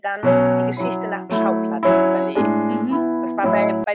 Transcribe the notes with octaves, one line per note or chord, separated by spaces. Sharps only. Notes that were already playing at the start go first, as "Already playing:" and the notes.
B2 F#3 C#4
F#3 C#4 E4
F#3 A3 E4
F#3 C#4 E4
A2 G#3 D4
E3 B3 E4
A2 F#3 C#4 E4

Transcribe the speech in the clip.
dann die Geschichte nach dem Schauplatz überlege. Mhm. Das war bei, bei